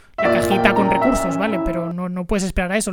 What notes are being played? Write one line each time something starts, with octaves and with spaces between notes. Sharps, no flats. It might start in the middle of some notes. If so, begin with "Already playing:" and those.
E5
A#2 D5
A#3 G5
C#4 A#5
C#4 E5
C#4
E4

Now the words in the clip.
la cajita con recursos, ¿vale? Pero no, no puedes esperar a eso.